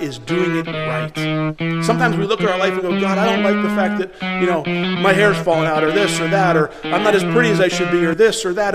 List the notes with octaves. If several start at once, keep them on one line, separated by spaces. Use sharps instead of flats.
E3
E3
D#3
D#3
E3
F3
F#3
G3
F#3
G3
G#3
F#3
F3
F#3
F3
E3
D#3
D#3
D#3
E3
D#3
G#3
G3
F#3
F3
E3
F3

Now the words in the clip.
is doing it right. Sometimes we look at our life and go, God, I don't like the fact that, you know, my hair's falling out or this or that, or I'm not as pretty as I should be or this or that.